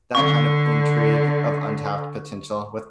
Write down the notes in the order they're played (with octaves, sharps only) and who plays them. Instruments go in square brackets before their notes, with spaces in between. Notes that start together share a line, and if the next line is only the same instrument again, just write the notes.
[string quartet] D3 [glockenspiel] C#6